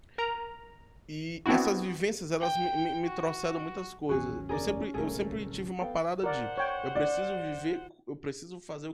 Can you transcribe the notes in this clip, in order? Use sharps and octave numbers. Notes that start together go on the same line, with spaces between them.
A#4 A#5
B3 C4 D4 E4 F#4
G5
F#4
A1 D#2 D#3 F#3 C#4 F#4 G#4
F#1 E2 G#4 A#4 D5
D1 C2 A#2 A3 A#3 G#4 A#4
B3 A4 F5 G5
A#4 C5 D5 F#5
C#5 G5
D5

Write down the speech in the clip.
E essas vivências, elas me, me, me trouxeram muitas coisas. Eu sempre, eu sempre tive uma parada de eu preciso viver, eu preciso fazer o